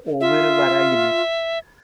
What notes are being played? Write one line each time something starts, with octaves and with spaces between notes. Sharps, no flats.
F4 E5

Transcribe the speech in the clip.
over der jeg gidder.